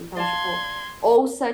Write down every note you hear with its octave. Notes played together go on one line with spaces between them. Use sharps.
D5 F5 A5 C6 G#6